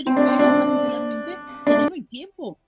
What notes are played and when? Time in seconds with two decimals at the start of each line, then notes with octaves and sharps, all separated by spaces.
0.07 C4
0.17 D4
0.28 C4
0.39 D4
1.67 D4